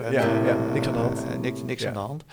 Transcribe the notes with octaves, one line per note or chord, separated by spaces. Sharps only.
A2 C3 A#3 G4 E5 G5